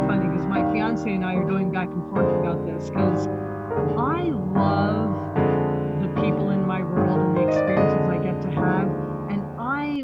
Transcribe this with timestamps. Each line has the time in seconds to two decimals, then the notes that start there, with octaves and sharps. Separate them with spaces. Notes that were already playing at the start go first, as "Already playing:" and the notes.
Already playing: C2 C3 D#3 G3
0.55 D#2 D#3 G3 F5
1.35 D#2 D#3 G3 D5
2.15 F2 D3 G#3 C5
2.95 G#1 G#2 G3
3.71 A#4
3.75 F1 D#2 D3 G#3 G#4
4.55 G1 G2 D#3 G3
5.36 F2 D3 G#3
6.16 D#2 D3 G3
6.96 G#1 G#2 D#3 G#4
7.15 A#4
7.36 C5
7.48 D#5
7.56 D5
7.67 D5
7.76 F2 D3 G#3 D#5
8.57 D#2 D3 F3 G#3